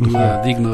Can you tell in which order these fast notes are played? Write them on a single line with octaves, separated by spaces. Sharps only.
F#5 E5 C5